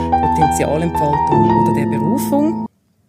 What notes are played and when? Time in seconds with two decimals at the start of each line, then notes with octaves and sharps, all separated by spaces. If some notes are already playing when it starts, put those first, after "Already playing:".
Already playing: E2 E3 A#5
0.12 G5
0.23 A5
0.41 G5
0.95 A5
1.13 A#5
1.32 A2 F3 A5
1.50 A#5